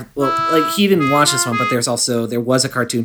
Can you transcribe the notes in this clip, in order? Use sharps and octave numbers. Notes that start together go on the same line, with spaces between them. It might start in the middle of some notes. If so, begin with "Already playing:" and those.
E4
G#4
F4
G#4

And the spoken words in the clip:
Of, well, like he didn't watch this one, but there's also there was a cartoon